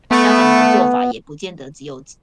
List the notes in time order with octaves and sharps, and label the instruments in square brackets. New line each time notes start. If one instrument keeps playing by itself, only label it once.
[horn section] A3 [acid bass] B3